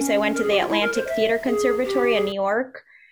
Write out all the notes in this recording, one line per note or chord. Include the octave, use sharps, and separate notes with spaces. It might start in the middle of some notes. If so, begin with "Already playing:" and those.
Already playing: C#4
A#4
G#4
G4
F4
E4
A#4
C5
E5
G#4
G4
G#4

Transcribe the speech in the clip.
So I went to the Atlantic Theater Conservatory in New York.